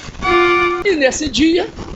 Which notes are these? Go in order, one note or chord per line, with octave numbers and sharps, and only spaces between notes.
F4 F#5 D6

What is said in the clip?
E nesse dia,